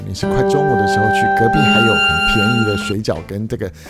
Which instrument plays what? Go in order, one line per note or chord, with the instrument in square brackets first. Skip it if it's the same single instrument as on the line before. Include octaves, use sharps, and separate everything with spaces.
[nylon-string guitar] G3 [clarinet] G5 [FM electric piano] G6
[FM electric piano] G#3 G#4 [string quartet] F6